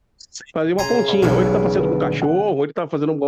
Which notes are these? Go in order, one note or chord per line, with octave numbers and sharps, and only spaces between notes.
C#3 G#5 A#5 C6
B1 E2 G3 F#4 C#5
D3 B3
F#5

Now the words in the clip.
Sim. Fazia uma pontinha, ou ele tá passeando com um cachorro, ou ele tá fazendo uma